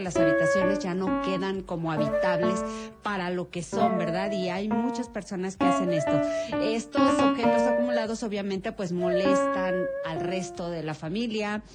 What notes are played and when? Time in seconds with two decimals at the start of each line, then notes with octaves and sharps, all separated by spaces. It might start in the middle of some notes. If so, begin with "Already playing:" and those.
0.15 E4 C#5
0.61 D4
1.07 C#4
1.97 A3 D5
2.04 E5
2.11 D5
2.43 A3
3.72 G3
3.79 A3 F5
3.88 E5
3.97 D5
4.05 E5
4.71 A#3
5.61 C#4 F5
5.74 E5
5.86 D5
5.98 E5
6.07 D4
6.52 D4
6.97 C#4
7.08 D4
7.19 C#4
7.43 A#3 D5
9.00 E5
9.12 D5
9.24 C#4 C#5
10.16 F4